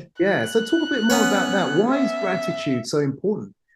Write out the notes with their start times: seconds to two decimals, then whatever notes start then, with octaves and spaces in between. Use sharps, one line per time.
0.22 F#6
1.10 B3 C#4 C#5
1.89 E5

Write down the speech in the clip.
And, yeah. So talk a bit more about that. Why is gratitude so important